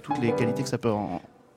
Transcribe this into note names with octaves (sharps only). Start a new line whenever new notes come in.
D3 G#5
G3 B3
C3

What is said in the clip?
toutes les qualités que ça peut en